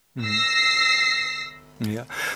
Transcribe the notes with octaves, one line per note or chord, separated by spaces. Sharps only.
E6 A#6 C7